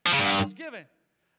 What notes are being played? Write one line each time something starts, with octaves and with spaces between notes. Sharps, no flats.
F3
C#3
G2